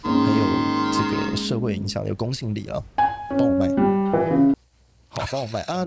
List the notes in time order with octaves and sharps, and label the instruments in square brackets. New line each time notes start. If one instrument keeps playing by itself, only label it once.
[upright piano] G#2 A#3 C#4 [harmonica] D#3 C6
[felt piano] G#5
C#4
G3
E3
C#3